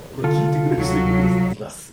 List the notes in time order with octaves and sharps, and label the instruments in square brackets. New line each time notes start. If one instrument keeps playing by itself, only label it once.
[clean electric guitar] C2 F4 A4 [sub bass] D3
[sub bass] D2 [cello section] F#3